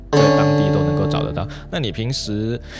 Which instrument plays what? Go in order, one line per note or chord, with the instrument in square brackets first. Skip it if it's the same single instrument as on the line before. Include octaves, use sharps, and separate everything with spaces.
[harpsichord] D3 C#4